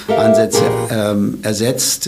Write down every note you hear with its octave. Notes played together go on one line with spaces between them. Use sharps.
G4 A4 A#4 E5 F5
A#2 F3 B3 G4 G#4 A#4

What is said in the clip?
Ansätze ähm, ersetzt.